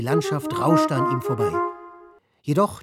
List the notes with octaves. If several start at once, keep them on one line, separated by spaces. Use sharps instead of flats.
G#4
G4
D#4
F4
D#4
F4
G#4
G#4
F4